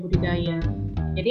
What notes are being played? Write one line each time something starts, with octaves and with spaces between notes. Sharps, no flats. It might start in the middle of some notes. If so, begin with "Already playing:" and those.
D1 F#2 C3 E3
E3
G#1 G2
D#2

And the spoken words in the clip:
budidaya. Jadi